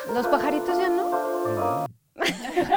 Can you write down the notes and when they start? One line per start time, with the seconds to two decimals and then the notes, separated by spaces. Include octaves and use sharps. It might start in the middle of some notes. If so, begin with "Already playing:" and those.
Already playing: C5 D5
0.09 A#4
0.23 A3 D4 F4 B4
0.68 A3 D4 F4
1.12 A3 D4 F4 C5
1.23 C5
1.34 C5
1.45 D5
1.57 A#3 C#4 E4 D#5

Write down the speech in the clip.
Los pajaritos ya no. Mm.